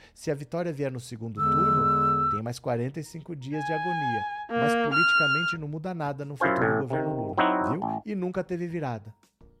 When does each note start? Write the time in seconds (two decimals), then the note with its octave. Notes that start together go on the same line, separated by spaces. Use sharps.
1.37 E2 D3 G#3 E6
3.56 G#5
4.51 A#3
4.94 F6
6.40 F#2 E4 F4 C5 G#5
6.62 A1 A2
6.90 C3 D#3
7.38 F#3 C4 D#4 E4 F#4
7.82 A1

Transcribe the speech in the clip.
Se a vitória vier no segundo turno, tem mais 45 dias de agonia, mas politicamente não muda nada no futuro governo Lula, viu? E nunca teve virada.